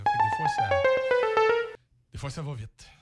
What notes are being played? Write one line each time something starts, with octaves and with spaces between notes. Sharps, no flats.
G#5
A5
A5
G#5
G5
C#5
C5
C5
B4
A4
A4
A#4